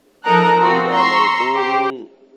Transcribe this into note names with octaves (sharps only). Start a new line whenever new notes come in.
F3 D#4 A4 A#4 A#5 F#6
C4 F4 F#4
A#5 C6 C#6 E6
G4 C5